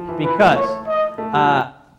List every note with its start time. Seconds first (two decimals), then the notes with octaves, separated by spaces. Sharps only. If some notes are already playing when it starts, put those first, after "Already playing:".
Already playing: F3
0.09 E3
0.24 E3 B4
0.40 A3
0.47 A#3
0.55 A3 C#5
0.87 D#5
1.18 A3
1.34 G3
1.44 F3